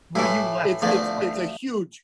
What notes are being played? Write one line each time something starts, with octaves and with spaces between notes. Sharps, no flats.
A2 E3 A3 E4
E2 D3 F3 A3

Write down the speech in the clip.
When you left, it's it's place. it's a huge